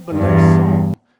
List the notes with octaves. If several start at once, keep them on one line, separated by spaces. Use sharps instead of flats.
E2 G2